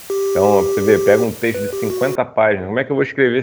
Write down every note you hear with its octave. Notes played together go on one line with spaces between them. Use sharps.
G4
B4
G4
F#4